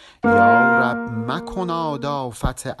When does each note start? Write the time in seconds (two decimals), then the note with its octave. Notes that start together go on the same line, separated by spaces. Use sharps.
0.24 A#3 F4 A#4 F5